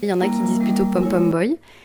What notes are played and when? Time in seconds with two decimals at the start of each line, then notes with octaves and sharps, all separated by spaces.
0.19 G3 A#3 E4 A#4
0.61 G3 A#3 E4 A#4
1.02 G#3 E4 A#4 C#5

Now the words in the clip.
Il y en a qui disent plutôt pom-pom boy.